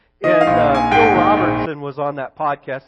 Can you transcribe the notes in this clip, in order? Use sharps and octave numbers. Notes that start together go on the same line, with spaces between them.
D#3 D#5
F5
A#1
A#1
G#5
G#2 G5
D#3
A#1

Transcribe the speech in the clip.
and uh, Phil Robertson was on that podcast.